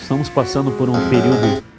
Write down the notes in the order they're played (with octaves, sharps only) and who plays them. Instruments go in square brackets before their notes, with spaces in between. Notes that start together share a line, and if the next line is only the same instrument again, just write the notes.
[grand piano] F4
F#4
G#3
[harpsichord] F2 [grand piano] G#3
[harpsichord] F#2
[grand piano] G#3
[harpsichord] G#2
C3